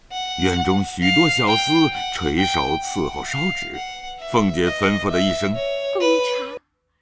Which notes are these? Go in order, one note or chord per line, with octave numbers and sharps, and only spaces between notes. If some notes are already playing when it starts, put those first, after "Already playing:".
F#5
F5
G5
F#5
G5
F#5
F5
F#5
E5
D#5
E5
C#5
B4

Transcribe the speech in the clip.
院中许多小厮垂手伺候烧纸，凤姐吩咐的一声：“供茶，